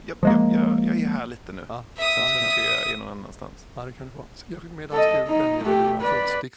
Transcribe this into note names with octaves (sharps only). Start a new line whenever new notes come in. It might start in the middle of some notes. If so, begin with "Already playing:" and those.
F3 G#3 A#3
E5 D#6
A4 D#5
D#4
A3 G4
B4 D5